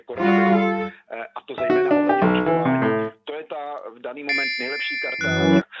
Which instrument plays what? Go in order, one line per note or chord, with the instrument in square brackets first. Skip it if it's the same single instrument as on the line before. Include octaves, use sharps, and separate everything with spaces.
[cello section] G3 F4 F#4
A4
[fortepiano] E5
F#4
D4
G4
B1
E3
C3
A2
[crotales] A6 C7 D7
[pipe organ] F#2 E3 [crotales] F#6